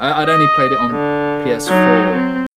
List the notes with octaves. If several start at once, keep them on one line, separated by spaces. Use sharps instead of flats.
D#5
D3
F#3 D#4
C4